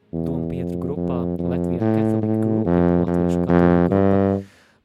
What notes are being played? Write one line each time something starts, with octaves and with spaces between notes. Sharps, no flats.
E2
F2
F2
F2
A2
A2
F2
F2
F2
G2